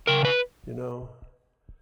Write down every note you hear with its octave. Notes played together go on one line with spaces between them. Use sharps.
C#3 A#4
B4